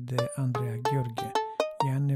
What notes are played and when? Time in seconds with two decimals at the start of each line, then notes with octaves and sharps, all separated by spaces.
0.18 D5
0.55 G#3
0.85 A4
1.18 G4
1.35 A4
1.60 D#5
1.80 A#5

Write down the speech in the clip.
de Andreea Gheorghe. Ea ne